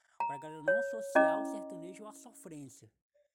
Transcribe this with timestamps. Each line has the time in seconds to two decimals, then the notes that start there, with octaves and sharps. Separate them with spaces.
0.20 A#5
0.68 C#5
1.15 C#4 E4 D#5 A#5 D6